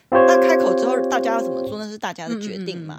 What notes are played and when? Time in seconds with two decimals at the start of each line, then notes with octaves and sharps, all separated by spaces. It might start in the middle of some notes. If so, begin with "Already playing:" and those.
0.12 C4 F4 G4 C5 C#5